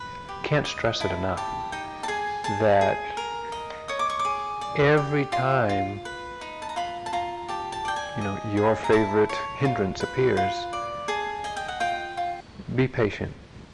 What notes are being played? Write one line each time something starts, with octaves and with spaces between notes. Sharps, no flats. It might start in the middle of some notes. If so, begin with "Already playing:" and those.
Already playing: B4
G4
D#5
E4 A5
G4 A5
D#4 G5
A5
G#4 G#5
G#4 A5
G#4
A#4
D#5
C#5 D#6
D6
C#6
D6
G#4
D5
G4
F4 C6
F4
B4
D#4
A5
A#5
F4 B5
A5
F4 A#5
G4 A5
A5
D5 G5
G#5
D#5
G#4
A#5
E4 A5
C#5
F4
B4
F4
D5
G#4 A5
D#5 G#5
G5
F#5
F4 G5
F4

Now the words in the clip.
can't stress it enough that every time you know your favorite hindrance appears be patient.